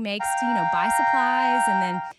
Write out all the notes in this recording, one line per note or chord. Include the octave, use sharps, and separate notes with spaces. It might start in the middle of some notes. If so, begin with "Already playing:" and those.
F5 G5 A#5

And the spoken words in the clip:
makes to you know buy supplies, and then